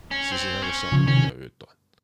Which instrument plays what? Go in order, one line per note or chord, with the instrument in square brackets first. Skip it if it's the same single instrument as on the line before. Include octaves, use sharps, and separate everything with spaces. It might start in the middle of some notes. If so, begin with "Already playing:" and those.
[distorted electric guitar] C#4
C4
C#4
[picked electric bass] C#3 F3
[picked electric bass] C3 D#3 [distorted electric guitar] C#4